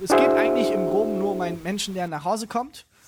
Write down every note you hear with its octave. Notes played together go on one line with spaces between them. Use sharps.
D4 E4 F#4 G#4 C5 E5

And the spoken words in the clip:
Es geht eigentlich im Groben nur um einen Menschen, der nach Hause kommt